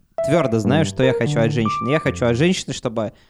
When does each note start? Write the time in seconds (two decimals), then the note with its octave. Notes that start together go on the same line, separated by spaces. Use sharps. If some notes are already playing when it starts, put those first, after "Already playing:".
0.18 E5
0.65 G2
1.03 A#4
1.26 D3
1.65 D6
2.05 F2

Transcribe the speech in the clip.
твердо знаю, что я хочу от женщины. Я хочу от женщины, чтобы